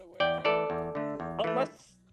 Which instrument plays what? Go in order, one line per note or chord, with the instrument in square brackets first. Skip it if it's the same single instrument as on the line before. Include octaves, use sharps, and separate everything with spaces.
[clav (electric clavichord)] E2 D5 G5
E3 A3 A4 D5
E2
D3 A3
E2
E3 A3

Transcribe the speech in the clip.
away our little unless